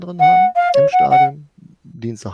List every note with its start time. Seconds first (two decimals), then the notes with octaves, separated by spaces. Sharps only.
0.20 F#5
0.56 F5
0.74 C#5
0.93 F#5
1.10 F#5